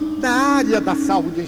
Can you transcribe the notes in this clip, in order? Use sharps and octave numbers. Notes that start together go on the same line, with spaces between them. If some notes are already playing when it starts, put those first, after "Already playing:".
Already playing: D4 D#4
D4
C#4
C#4
D4
D#4
D4
D#4
E4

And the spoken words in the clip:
na área da saúde em